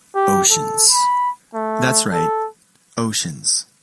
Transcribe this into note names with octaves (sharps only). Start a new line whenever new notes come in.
G4
A4
B5
A3
A4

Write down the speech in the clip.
oceans. That's right, oceans.